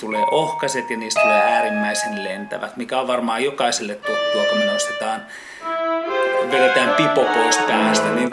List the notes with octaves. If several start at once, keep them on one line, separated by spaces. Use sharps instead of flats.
A#5 C#7
D#5 E5 G#5 D#7 E7
D5
E4
F4 G4 G#4 C5
C5 F5 F#5 G#5
D4 D5 E5
D#4 A4 C#5 F#5 G#5 A#5
E3 A3 D4 B4 C5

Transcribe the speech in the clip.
tulee ohkaiset ja niistä tulee äärimmäisen lentävät, mikä on varmaan jokaiselle tuttua, kun me nostetaan vedetään pipo pois päästä, niin